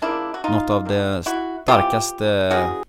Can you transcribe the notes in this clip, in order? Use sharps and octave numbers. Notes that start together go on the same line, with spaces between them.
C#3 F3 A#3 D4 E4
F#4
D#4 F4
D3 G3 A#3
E4 F#4
C3 E3 G3 F4 G4
C#3 E3 G3 F#4 G#4